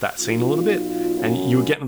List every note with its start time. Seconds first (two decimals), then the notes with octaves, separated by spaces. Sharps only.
0.18 B1 F4
1.15 F#2